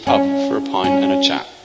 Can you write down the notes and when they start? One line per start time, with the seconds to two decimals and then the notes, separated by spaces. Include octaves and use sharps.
0.07 C#4
0.84 C#4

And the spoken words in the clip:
pub for a pint and a chat